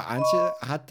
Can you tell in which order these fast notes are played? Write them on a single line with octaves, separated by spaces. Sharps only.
B5 D#5 C#6